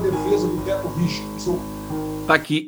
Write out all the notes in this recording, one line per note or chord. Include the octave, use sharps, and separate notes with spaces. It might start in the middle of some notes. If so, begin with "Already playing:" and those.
Already playing: G#1
D#3 G#5
G#1
G#2
G#1
D#3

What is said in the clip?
defesa do Beto Richa. Isso é Tá aqui,